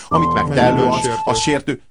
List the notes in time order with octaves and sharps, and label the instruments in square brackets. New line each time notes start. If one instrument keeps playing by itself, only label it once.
[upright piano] E1 [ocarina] D6
[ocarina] C6
[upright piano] E2 B2 A3 D#4 [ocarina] A5